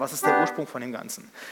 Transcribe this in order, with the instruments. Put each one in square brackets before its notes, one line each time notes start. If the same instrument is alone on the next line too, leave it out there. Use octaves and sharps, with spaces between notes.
[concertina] B3 D4 G4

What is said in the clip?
Was ist der Ursprung von dem Ganzen?